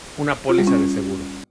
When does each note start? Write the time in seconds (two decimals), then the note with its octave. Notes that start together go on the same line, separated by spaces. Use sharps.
0.49 F4
0.58 G3
0.67 C#4